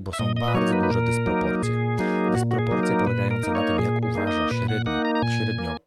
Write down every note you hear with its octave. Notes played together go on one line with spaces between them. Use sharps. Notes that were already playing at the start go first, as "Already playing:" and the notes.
E5
A#2 D#5
D#5
B4
F#3 A#3 D#4 C#5
B4
B4
A#2 A#4
F#3 A#3 D#4
A#2 G#4
F#3 A#3 D#4
A#2 F#4
F#4
G#4
F#3 A#3 D#4
A#4
A#2 B4
A#4
A#3 D#4
C#5
A#2 G#4
G#4
A#3 D#4
D#5
A#2 B4
F#5
A#3 D#4 F#5
A#5
A#5
A#2 G#5
A#3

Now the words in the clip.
bo są bardzo duże dysproporcje. Dysproporcje polegające na tym, jak uważa średni, średnio